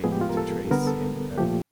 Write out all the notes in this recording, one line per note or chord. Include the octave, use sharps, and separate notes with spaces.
A2 F3 G#3 B3 G#4
G4
F4
A#4
A4
D3 G3 B3 A#4
A4
A#2 F3 A3 G4